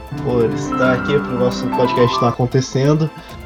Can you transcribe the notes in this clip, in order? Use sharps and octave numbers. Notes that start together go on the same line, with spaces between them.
D3
G3
D3
C4
E6
G2 F6
G2
G3
G2
C4
C3 A5
B5
F3
C6
C3
D6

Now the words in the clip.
por estar aqui pro nosso podcast estar acontecendo.